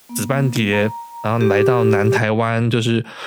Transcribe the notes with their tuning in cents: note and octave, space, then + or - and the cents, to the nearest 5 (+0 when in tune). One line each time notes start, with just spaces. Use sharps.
A#3 +40
A#5 +5
G4 -5